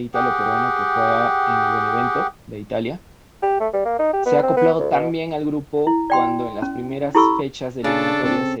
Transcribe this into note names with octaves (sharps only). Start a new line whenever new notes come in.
G4 G#4 F#5 G5
G4
A3
G3
A#3
D#4
G4
B3
C4
B3
D2
B2
E4
D5 G5 C6
C#4
E4 G4 A4 B5 C#6 E6
C#3 D4 A4
C4 A4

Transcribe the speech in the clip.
ítalo peruano que juega en el Benevento de Italia, se ha acoplado tan bien al grupo cuando en las primeras fechas de eliminatorias se